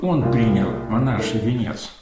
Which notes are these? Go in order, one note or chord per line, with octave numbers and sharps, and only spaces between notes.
C2 A#2 G3 A#3 F4
D3 A3 E4 A#4